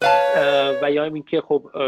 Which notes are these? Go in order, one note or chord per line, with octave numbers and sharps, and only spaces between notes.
B4 C#5 F5 A5